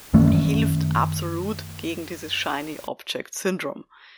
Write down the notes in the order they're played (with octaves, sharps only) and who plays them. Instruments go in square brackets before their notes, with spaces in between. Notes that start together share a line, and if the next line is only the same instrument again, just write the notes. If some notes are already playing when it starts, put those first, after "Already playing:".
[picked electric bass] F#2 D#3 A3 C#4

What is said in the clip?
hilft absolut gegen dieses Shiny Object Syndrome.